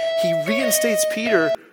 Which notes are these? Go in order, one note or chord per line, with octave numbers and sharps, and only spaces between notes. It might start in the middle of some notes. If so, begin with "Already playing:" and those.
Already playing: E5
C#5
D#5
E5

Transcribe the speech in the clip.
he reinstates Peter